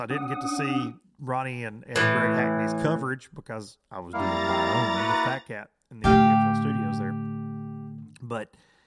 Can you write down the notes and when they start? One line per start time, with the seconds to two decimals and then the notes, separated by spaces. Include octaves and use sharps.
0.10 C#4 D4 F#5 D#6
1.96 A2 E3
4.13 G3 A#3 E4 F5 A#5 A6
4.47 F5
4.96 F#4 B4
6.04 A2 D3 G4 F5 G5